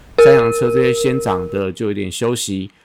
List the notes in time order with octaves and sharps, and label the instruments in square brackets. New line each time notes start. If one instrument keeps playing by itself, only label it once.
[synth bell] A#4